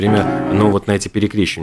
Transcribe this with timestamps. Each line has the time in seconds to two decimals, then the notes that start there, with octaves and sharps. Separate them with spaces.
0.06 C#2 C3 D#3 F#3 D#4 F#4
0.26 C#4 F4
0.46 D#4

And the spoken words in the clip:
время, ну, вот на эти перекрещивания.